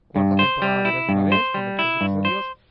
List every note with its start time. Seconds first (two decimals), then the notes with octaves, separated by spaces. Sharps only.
0.16 G2
0.39 C5
0.62 G3
0.85 E4
1.09 G2
1.32 C5
1.54 G3
1.79 E4
2.01 G2
2.25 C5